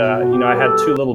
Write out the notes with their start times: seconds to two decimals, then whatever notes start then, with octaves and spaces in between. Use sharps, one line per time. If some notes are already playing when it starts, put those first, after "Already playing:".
Already playing: B2
0.11 F#4
0.22 B2
0.32 G4
0.52 G3 B4
0.58 A4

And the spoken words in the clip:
uh, you know I had two little